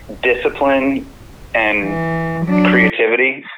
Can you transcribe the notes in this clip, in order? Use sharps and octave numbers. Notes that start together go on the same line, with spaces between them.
E3
F#3 D4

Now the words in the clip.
discipline and creativity.